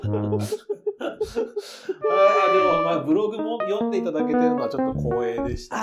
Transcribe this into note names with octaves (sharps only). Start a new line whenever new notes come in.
G#2
D5
D#4
D#5
A#3
B3
B3
C#5
C4
D2
F#4
C#4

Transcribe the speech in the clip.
あでも、まあ、ブログも読んでいただけてるのはちょっと光栄でした。